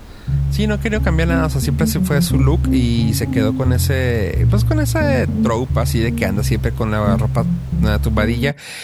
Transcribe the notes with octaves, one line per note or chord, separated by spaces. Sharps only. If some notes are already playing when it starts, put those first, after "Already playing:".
C#2 C#3
C#2 C3 C#4
C4
D#2 C#3 A#3
A3
F#3
F3
C#2 C3 C4
C4
F2 C#3 C#4
C#4
C4
F2 C3
C2 A#2
F2 C#3 A#3
A#3
A3
D#2 C#3
A#3
C2 C3
C2 C3 A3
F3
C#2 C#3 F3
A#3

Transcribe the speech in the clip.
Sí, no quería cambiar nada. O sea, siempre se fue su look y se quedó con ese, pues con ese trope así de que anda siempre con la ropa la tumbadilla.